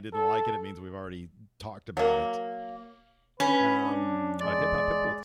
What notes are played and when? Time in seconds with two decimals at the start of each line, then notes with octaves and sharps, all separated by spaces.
0.14 A4
1.97 F#3 A#3
3.40 C#4 B4
3.85 D4
4.40 G#3 D5